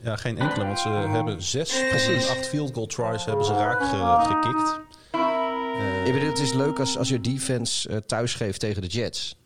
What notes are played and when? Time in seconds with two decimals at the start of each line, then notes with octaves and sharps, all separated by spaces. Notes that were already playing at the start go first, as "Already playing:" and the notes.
0.41 C4 D4 B4
0.62 F4 F5 G5
0.97 D#3
1.69 C4 A#6
2.98 F3
3.26 C#3
3.46 G#2
3.64 B4
3.80 C#4
4.00 A#3
4.18 D#4
4.45 D#4
5.14 C4 E4 A#4